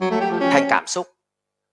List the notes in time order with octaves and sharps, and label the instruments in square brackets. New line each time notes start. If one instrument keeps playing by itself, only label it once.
[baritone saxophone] F#3
A3
G4
F3
C#4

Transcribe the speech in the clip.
thành cảm xúc.